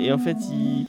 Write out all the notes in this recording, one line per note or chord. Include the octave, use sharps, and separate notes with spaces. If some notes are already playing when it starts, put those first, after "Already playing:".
Already playing: B3
A3
G3
A3
B3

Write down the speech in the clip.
et en fait, il,